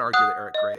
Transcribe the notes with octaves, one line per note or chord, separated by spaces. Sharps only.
F#5 D#6 F#6
D#5